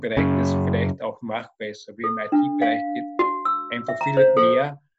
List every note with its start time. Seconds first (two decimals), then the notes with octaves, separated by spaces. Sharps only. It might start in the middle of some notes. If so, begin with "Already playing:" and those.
0.17 F#2 C#3
2.04 A4
2.32 D4
2.62 F5
3.19 F#4
3.45 E6
3.88 E5
4.01 A#5
4.17 C5
4.37 A4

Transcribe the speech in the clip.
Bereichen, das vielleicht auch machbar ist, wie im IT-Bereich geht, einfach viel mehr